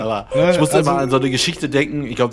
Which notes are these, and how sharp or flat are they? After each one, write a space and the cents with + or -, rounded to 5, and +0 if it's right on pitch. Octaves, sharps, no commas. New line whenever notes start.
C5 +10
F#4 -15
D4 +35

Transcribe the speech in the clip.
aber ne, ich musste also, immer an so eine Geschichte denken. Ich glaube,